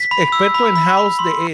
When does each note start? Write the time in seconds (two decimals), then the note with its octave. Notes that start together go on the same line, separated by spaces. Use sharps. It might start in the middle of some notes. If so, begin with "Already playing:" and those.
Already playing: B6
0.11 B5
0.32 E6
0.54 B5
0.75 B5
0.97 B5
1.19 C6